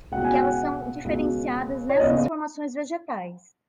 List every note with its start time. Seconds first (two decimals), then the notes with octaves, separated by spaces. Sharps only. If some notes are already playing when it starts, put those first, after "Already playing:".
0.12 C#2 B2 F#3 F#5
0.24 G#5
0.36 F#5
1.05 C#2 B2 F#3
1.89 C#5
1.99 D#2 C#3 B3 D#5